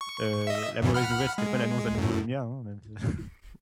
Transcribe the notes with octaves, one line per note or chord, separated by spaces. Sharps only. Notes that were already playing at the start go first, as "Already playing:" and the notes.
C#6
D#5 E5
F#2 A#2 E3
F#5 B5 F6
G#3
F#2 A2